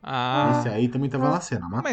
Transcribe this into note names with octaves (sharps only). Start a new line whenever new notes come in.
D4
C4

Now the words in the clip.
Ah, Esse aí também tava na cena, matei.